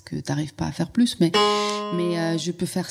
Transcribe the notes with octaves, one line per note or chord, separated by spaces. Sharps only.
G#3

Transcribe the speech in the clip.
que t'arrives pas à faire plus. Mais mais euh, je peux faire